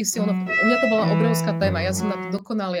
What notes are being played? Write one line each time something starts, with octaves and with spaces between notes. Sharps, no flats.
F#3
E5
E3
F#2
F#3